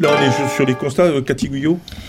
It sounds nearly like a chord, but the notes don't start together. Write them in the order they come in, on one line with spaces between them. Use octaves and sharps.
F5 D4 G5 G#4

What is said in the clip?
Là, on est sur, les constats, Cathy Guyot?